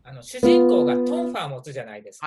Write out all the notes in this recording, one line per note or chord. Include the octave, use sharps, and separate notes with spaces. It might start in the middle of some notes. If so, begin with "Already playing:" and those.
B3 F4